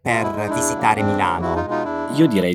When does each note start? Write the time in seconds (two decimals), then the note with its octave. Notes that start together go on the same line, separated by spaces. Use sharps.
0.09 B2 F4
0.23 E4
0.31 G#3
0.37 D#4
0.50 E2 D4 E4
0.75 C#3 F#3 A#3
0.97 E2 C4 D4
1.19 C#3 F#3 A#3
1.41 E2 E4 F#4
1.55 D#4 F4
1.63 B2 G#3
1.70 D#4 F4
1.84 E2 D4 E4
2.07 B2 G#3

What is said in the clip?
per visitare Milano? Io direi